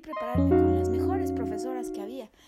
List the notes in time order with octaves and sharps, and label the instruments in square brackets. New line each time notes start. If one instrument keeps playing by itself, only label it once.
[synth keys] D#5 C6
[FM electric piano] F2 C#4
[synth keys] D#4 F#4 F5